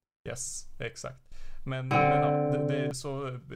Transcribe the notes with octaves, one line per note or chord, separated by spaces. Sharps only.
D3 C4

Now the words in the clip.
Yes, exakt. Men, men ja, det, det så,